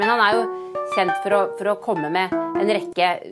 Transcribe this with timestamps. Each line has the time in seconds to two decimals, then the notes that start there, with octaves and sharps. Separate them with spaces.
0.02 A5
0.32 F#4
0.75 D5
0.92 D6
1.08 G5
1.32 A#4
1.96 A5
2.32 E4
2.55 F4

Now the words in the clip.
Men han er jo kjent for å, for å komme med en rekke